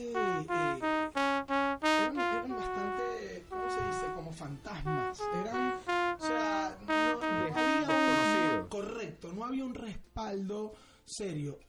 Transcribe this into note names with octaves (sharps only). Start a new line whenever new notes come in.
F#4
F4
D#4
C#4
C#4
D#4
F4
F#4
F#4
F#4
G#4
F#4
F4
D#4
D#4
D#4
D#4
D#4